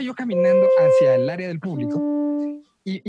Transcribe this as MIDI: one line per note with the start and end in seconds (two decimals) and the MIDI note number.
0.33 1.35 72
1.75 2.55 62